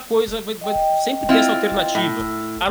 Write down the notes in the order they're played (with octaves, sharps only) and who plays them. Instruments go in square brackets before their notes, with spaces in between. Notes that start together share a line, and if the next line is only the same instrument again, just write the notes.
[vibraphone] D#5 G5
[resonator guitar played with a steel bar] C4 E4 F4
A2